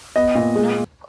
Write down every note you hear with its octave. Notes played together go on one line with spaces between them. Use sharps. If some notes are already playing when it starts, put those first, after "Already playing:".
B3 D#5
A#2
G#3